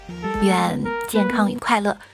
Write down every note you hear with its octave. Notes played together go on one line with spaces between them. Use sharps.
F3
G3 A4
G#3
A3
B3
A#4
A#3 B4
B3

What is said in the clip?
愿健康与快乐